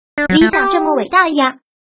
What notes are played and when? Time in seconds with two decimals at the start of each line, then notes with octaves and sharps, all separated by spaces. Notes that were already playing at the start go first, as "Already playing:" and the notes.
0.18 D4
0.29 F#3
0.41 A3
0.53 G4